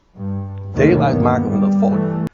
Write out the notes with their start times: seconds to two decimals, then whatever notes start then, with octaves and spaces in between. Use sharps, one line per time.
0.16 G2
0.74 D#2 B2 D3 D#3 F#3 A3
1.07 G2 A#3 B3
1.47 G3
1.89 E3 A3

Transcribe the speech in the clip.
Deel uitmaken van dat volk.